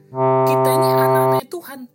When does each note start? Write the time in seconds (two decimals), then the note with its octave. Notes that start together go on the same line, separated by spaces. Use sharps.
0.14 C3